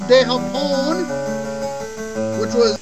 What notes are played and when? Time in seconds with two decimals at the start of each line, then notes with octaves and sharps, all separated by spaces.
0.01 E2
0.18 E2
0.37 G3
0.55 F#3
0.72 B3
0.90 D4
1.08 C#3
1.26 A3
1.44 C#3
1.62 C#4
1.80 A3
1.97 A3
2.15 A2
2.33 A3
2.51 A2